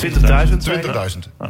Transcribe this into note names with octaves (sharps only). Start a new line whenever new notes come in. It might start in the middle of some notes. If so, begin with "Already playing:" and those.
G1